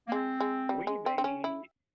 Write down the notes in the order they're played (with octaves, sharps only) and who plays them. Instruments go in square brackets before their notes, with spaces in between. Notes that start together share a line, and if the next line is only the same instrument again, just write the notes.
[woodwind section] A#3
[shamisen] G#3 [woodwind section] C4
[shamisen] G#3
G3
G#3
C4
C4
C#4
E4